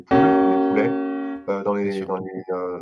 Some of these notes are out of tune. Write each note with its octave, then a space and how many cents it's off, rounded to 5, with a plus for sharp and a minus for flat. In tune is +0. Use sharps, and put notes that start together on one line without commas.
A#3 -15 C#4 +0 F#4 +45